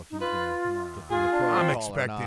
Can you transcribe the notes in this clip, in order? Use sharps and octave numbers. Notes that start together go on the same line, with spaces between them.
D#4
F4 B4
F4 G#4
D4
C4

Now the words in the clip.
if he's gonna uh, get through the protocol. I'm expecting